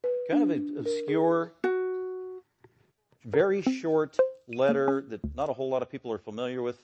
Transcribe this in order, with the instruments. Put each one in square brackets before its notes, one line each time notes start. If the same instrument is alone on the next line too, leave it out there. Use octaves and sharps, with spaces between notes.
[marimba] B4
D4
A#4
G#4
[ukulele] F#4
[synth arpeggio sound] A#4
C4
C5
D#7
A#3
C#4
D2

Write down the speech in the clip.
kind of an obscure, very short letter that not a whole lot of people are familiar with.